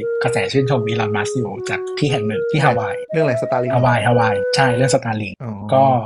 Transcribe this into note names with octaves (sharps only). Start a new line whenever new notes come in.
A#4
G#4
F#4
G#4
A#4
B4
D#5
E5
D#5
E5
D#5
E5
D#5
E5
D#5
E5
D#5
B4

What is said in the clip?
กระแสชื่นชมอีลอนมัสก์อยู่จากที่แห่งหนึ่งที่ฮาวายเรื่องอะไร Starlink ฮาวายฮาวายใช่เรื่อง Starlink อ๋อก็